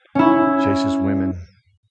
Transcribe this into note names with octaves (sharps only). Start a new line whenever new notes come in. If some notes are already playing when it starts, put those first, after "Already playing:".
C#4 E4